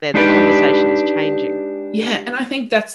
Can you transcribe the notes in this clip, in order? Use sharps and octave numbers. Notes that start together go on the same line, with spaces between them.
G#3 D4 D#4 G4 B4 G5